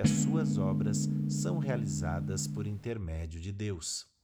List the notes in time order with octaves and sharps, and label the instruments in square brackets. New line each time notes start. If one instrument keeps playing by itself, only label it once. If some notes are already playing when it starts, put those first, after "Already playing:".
[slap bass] D3 G#3 A#3 B3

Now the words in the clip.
as suas obras são realizadas por intermédio de Deus.